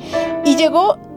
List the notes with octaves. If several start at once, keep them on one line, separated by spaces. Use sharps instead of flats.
E4 D5
E4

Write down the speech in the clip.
Y llegó